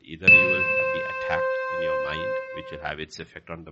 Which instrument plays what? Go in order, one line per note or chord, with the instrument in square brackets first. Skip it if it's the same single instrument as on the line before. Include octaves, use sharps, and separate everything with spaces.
[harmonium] C5 [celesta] E7